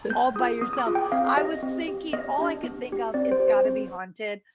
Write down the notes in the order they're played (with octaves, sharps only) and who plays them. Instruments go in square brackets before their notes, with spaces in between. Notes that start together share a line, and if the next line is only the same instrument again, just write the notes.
[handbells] B3 G6
F4 G#4 D#6
B3 D#6
D#6
D6
F4 G#4
G5
C4 F5
G4 D#5
C4
G4
B3 D#5
D4 G4
B3
D4 G4
C4 D5
C5
G4
C5
C4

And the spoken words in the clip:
all by yourself. I was thinking, all I could think of, it's got to be haunted.